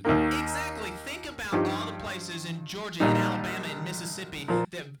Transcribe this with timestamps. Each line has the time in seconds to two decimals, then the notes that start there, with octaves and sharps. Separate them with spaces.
0.05 D#2 D#3 A#3
1.52 G2 F3 D#4 G4
3.00 A#1 A#2 G3 D#4
4.48 A#2 F3 A#3